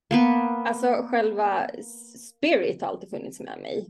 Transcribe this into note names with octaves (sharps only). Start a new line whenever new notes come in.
A#3 B3 B4